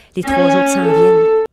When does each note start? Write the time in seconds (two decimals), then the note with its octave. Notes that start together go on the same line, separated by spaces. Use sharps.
0.25 C#4
0.81 A4